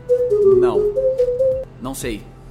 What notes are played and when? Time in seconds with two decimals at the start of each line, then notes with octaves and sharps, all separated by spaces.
0.09 B4
0.30 G#4
0.43 G4
0.53 F#4
0.75 G#4
0.96 C5
1.18 B4
1.39 C5